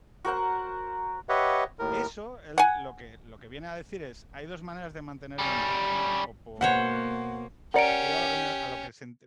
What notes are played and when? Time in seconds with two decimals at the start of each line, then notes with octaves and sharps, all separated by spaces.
0.25 F#4 A#4 C5 F#5
1.29 G4 B4 C#5 D#5 E5 F#5
1.79 D#2 A2 A#4
2.58 F#5 G#5
5.39 G3 C#4
6.61 B2 A#3 C5 C#5 F#5
7.74 C#4 G4 A#4 D5 F#5 A#5 C#7 D7